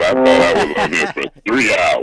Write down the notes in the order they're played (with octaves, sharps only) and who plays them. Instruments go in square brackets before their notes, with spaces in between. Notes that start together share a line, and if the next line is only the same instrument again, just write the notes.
[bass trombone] C3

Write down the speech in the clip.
I thought I was on here for three hours.